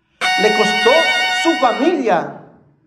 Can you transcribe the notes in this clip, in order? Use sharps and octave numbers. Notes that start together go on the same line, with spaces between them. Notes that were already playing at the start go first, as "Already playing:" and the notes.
F#5 A#5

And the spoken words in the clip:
Le costó su familia